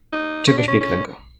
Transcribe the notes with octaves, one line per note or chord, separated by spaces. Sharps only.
D#4
C#4
D4
C#4
C#4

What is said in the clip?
czegoś pięknego.